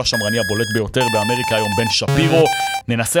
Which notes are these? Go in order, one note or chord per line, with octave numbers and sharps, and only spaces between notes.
G#6
A5
C#3
G5